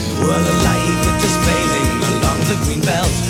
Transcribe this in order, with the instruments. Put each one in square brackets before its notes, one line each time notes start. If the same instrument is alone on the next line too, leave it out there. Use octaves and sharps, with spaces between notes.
[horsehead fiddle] D#4 D#5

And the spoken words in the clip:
Well, the light it is failing along the green belt